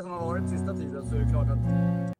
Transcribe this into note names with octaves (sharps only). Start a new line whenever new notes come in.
F#2 B2
C2 A#2
F3 C#4